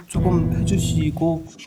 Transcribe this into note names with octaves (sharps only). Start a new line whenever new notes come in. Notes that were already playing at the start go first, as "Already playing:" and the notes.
G1 E2 A#2 E3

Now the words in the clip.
조금 해주시고